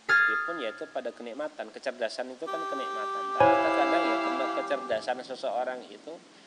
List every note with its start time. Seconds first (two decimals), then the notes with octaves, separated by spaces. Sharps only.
0.09 D#6 F6 G#6 A6 C7
2.47 G4
3.40 E4 C5 C#5 F5 G#5 B5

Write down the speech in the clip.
Meskipun yaitu pada kenikmatan. Kecerdasan itu kan kenikmatan. Tapi terkadang ya karena kecerdasan seseorang itu